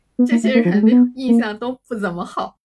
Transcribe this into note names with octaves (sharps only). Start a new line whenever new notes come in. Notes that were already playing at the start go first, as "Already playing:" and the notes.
B3
A#3
A3
A#3
F3
G#3
A3
B3
A#3